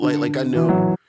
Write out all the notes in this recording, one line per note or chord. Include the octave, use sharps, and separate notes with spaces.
D3
E3
F#3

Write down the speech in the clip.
Like like I know